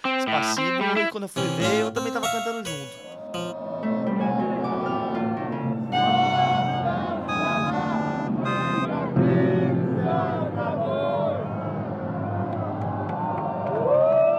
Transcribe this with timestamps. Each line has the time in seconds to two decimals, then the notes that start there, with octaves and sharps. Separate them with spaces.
0.05 C4
0.27 A2
0.58 C4
0.81 G3
0.96 E4
1.36 C3 E3 C#4
1.60 A2 C#4 D4 F4
1.97 C4
2.23 E5 F5 A#5 C#6
2.65 B4 C#5
3.34 F3
3.83 A3
4.06 G3
4.21 G#5
4.39 F#3
4.64 D6
4.86 F6
5.14 F4
5.37 D#3
5.52 C#3
5.93 F#5
7.28 G#5 D#6
7.73 D4
8.45 C5 D#6
9.16 A2 C3 F3 F#3